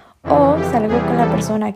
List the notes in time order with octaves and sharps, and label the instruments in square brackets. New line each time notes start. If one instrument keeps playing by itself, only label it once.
[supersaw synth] F2 C#3 E3
G4
E2 C3 E3 G3 G#4
A4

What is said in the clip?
o salgo con la persona